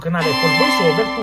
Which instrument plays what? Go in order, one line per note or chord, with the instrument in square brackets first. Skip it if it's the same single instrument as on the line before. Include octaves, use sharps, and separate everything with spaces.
[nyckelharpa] C4 D5 [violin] A5 C6